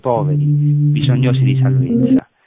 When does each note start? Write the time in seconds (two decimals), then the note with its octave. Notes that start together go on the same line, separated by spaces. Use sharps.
0.17 D3
1.03 C3
1.90 A#3
2.00 C4